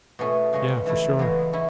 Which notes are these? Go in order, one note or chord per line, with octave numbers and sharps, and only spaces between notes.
B2 A3 C#4 G#4
C#3 G#3 C#4
E3 A3 E4
E2 C#3 G#3 B3
C#4 E4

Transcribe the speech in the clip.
Yeah, for sure.